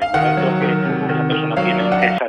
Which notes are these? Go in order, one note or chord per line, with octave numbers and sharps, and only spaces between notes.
F5
D#3 F#5
F#3
D#3
C3
D#3
D#3
F#3 F5
D4
F#5
F5